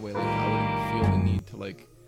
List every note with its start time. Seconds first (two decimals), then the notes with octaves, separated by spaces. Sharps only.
0.15 A2 D#3 G3 A#3 F4 A4 B4
1.02 G1 F#2 G#5